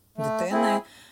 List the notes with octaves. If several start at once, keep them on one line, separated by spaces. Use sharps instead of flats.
A3
C4 E4 G#4